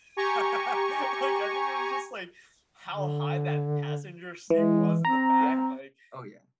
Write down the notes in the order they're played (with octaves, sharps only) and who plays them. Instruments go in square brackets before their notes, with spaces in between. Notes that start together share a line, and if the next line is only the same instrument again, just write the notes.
[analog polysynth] G4 G#5 A#5 C#6
[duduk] D3
[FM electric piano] E3 [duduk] G#3
[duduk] C4 [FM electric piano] A#5